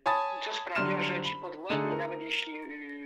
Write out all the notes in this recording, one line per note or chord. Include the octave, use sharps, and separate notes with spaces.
C#5 G#5 A5 B5 D#6 A6
D3 F#3 G3 C6 F6 E7
B5
D3 A3 D#4 G#4
A#4